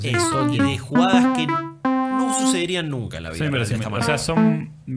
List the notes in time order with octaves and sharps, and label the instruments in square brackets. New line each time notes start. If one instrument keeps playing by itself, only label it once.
[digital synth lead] F4
E4
D#4
D4
C#4
B3
B3
C4
B3
E4
C4
A#3
A3